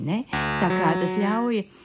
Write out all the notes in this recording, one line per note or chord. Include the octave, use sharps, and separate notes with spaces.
D2
F#3